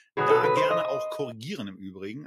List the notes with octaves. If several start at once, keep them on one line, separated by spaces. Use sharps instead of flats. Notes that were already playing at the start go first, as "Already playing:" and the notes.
B2 F#3 B3 G#4
A4
B4
C5
D#5